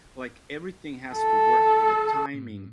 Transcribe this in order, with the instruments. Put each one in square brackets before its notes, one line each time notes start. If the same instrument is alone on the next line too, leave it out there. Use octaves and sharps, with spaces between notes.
[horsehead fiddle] A4